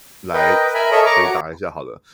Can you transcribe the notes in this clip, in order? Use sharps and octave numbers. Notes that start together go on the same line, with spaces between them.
A#4 B4 D#5 G5
A#4 E5 G#5 B5
A4 A#4 C#5 D#5 E5
A#5 C#6 D6
F#4 C#5